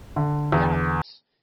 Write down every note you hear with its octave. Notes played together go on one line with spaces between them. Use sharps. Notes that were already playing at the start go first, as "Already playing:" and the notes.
D3
E2